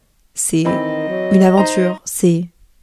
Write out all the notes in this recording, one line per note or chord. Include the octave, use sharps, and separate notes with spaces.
D#3 E3 C4 D#5 B5
F#3
D#4 C5 A#5